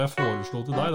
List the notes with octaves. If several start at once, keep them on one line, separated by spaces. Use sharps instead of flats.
F#4 C#5 B5 C6
D3 G3 D6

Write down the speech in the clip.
jeg foreslo til deg.